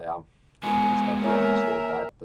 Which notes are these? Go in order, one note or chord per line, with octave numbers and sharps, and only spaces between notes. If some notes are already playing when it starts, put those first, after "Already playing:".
G#3 B3 F#4 G#5
A#3 A#4 C#5 E5